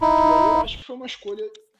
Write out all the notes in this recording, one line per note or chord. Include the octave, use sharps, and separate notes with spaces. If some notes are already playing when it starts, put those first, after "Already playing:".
D#4 E4